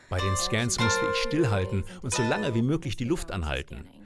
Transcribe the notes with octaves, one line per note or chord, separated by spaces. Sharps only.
C5 D5
A#4 C5 A5 C6
B4 D#5 A5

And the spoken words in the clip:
Bei den Scans musste ich stillhalten und so lange wie möglich die Luft anhalten.